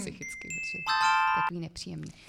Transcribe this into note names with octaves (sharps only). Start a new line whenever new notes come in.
C7
E7
A5 C6 D#6 E6 G6 A6
A5 C6 F6 D7 E7 G7
B5